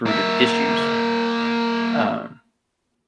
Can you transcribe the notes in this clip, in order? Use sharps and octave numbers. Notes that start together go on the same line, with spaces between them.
A#3 E5